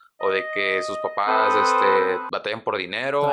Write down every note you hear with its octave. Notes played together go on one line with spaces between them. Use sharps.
D#5
C4 A4 B4 C5 D#6 F#6